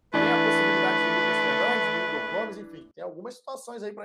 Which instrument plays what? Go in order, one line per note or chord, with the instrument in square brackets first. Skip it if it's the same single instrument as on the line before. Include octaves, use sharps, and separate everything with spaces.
[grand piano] E3 D4 [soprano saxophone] A3 [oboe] B4